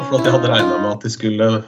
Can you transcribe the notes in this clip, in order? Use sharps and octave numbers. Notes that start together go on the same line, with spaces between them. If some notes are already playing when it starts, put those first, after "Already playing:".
Already playing: C#4
E4
D#4 F4
D#4 F4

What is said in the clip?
For jeg hadde regna med at de skulle